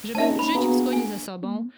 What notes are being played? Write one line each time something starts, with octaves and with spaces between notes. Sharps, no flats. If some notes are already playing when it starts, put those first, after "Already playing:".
A#3 C4 C#4 D#4 E5 A5
B5
B3 D4 F#4 G#4 F5 A#5
G#5